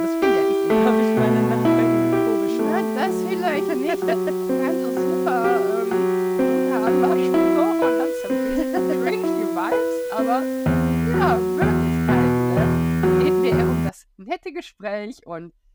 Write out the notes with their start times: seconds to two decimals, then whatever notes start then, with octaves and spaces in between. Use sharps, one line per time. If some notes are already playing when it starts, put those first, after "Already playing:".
Already playing: E4
0.22 G4
0.70 A3
1.17 B2
1.65 E4
2.13 G4
2.59 A3
3.07 F#3
3.54 G4
4.02 F#3
4.49 C4
4.97 F#3
5.44 G4
5.91 F#3
6.39 C4
6.87 F#3
7.34 E4
7.82 B4
8.30 C4
8.77 F#3
9.23 E4
9.72 B4
10.18 C4
10.66 E2
11.14 F#3
11.62 E2
12.09 B2
12.57 E2
13.03 F#3
13.52 E2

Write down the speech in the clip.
Das finde ja ich immer. Darf ich gut. mal eine Nacht bei dir Probe schlafen? Na, das vielleicht nicht. Das ist kein so super ähm, guter Anmarschspruch und hat so ein bisschen crazy Vibes, aber ja, Möglichkeiten, ne? Es geht mir eher um das nette Gespräch und